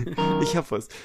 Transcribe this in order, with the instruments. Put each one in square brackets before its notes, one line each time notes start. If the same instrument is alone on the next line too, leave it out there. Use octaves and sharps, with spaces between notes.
[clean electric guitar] F#2 D#3 A#4